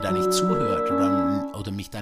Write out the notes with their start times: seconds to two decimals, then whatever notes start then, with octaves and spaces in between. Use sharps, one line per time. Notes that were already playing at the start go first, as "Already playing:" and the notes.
Already playing: D4 E4
0.08 F#3
0.49 A#3
0.90 C#4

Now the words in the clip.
da nicht zuhört oder, oder mich da